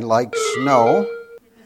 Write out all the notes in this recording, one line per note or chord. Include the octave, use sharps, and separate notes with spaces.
A#4
A4
G#4
G4
G#4
A4
A#4